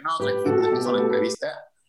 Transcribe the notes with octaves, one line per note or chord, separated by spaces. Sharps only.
A2 G4 B4
A2 F#4 A4
A4
B2 G4
G4 B4
A3 F#4 A4
G4 B4